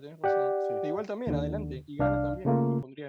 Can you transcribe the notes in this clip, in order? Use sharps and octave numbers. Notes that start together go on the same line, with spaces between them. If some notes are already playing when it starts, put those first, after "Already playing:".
G4 D5 F#5
D#2 D3
C2 D4 F5
C#3 A3 A#3 F4